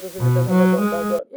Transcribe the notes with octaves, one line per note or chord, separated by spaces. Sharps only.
B2
F#3
G#3